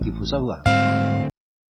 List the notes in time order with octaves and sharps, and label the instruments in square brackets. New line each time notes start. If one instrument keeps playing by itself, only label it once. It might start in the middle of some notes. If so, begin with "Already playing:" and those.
[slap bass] A1
[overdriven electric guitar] D2 C4 [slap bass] G#2 G3 G#3 [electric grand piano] F5